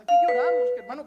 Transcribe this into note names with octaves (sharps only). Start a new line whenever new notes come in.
F5
B4